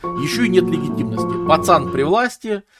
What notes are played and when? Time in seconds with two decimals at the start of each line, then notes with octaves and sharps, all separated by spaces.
0.04 F3 C#6
0.32 A#2
0.61 F#3
0.89 A2
1.17 F3 C#6
1.46 F#2 C#6
1.75 F3 C#6